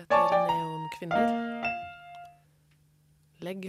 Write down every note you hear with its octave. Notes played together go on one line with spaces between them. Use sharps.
C#5 D5 G#5 A5 C#6 D6
D5 G5 G#5 D6
A#5
A#3 D#5 F5
F5 E7